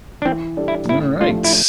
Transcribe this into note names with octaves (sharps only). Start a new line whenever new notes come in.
D4
E3 C4
G3 D4 A4 D5
E4
A2 E4
F3 A3 D4 F4 G4
E4